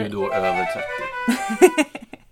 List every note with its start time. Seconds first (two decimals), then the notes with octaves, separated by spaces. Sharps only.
0.17 C5
0.30 E5 G5
0.41 E5 G5
0.52 F#5 A5
0.63 E5 G5
0.76 D5 F#5
0.87 B4 D5
0.98 C5
1.10 B4
1.33 G4
1.56 B4